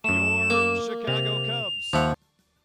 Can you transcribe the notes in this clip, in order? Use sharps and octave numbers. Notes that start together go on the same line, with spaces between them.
F#2 A3 E7
A#3 D6
C3 F7
D#2 F3 E5 F#5